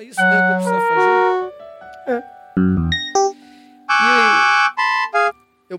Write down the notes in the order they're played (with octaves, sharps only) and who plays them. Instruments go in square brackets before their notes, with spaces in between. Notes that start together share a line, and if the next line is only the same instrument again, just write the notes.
[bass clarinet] F#3 [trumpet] F#5
[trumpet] A#4
[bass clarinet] F#4
[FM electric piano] F#2
E2
A#6
G4
[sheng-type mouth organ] G#5 C#6 D6 E6 F#6 G6
A5 B5 C6
G#4 F5 G#5